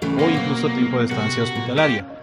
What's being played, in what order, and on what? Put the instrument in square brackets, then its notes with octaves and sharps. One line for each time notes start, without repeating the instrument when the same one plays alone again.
[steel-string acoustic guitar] C#3 E3 A3
[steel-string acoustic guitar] C#3 B3 C5 [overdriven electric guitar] A#3
[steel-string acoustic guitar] B2 F#3
[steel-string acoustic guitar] C3 [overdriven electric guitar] F#4
[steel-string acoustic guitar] A#2
[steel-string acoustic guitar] G#3 [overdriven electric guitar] G4